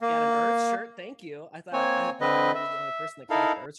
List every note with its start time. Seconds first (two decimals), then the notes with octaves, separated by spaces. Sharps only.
0.01 A#3
1.73 A#3 C4 C#5 G#5
2.21 D3 C4 B4 D#5
2.55 E5
3.30 D#4 E4 A4 A#4 F5